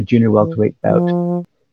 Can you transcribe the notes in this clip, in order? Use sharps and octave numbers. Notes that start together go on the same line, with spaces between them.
E3
F3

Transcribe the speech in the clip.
junior welterweight bout.